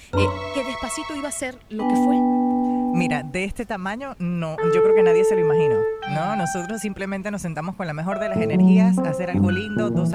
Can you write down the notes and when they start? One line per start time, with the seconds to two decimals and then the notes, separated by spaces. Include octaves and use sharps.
0.13 F#2 D4 B4 C#5 E5 A#5 C6 C#6
1.79 B3 D4 B4 G5 G#5
4.58 A4
6.02 G5
8.12 E5
8.36 A2
8.53 F#3
8.98 C4
9.34 G2
9.49 F#6
9.77 A#2
9.95 E3